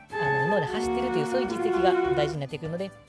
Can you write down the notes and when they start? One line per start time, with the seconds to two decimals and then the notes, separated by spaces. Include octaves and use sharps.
0.12 G#4 A5
0.69 A#3 F#4
1.53 F4 F#4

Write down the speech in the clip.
あの今まで走ってるというそういう実績が大事になってくるので、